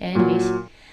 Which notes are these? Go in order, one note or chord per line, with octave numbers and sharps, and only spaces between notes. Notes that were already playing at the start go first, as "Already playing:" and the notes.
A#2 F#3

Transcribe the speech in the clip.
ähnlich.